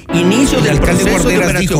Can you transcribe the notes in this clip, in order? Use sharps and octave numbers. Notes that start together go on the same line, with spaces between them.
B1 B2 F#3 C#4 E4
F#4 A4
E4 G4
B3 D4
C#4 E4
D4 F#4